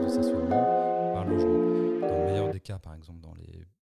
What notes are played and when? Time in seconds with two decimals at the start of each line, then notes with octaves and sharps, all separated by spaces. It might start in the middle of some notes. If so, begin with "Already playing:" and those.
Already playing: B3 C4 E4 G#4 C#5
0.51 F3 G#4 C5 D#5 F#5
1.27 A#3 D4 F4 A4
2.02 D#3 G4 A#4 D5 F#5